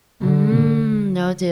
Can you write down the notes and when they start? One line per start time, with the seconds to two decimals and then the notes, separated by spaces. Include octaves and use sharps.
0.22 D3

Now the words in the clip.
嗯，了解。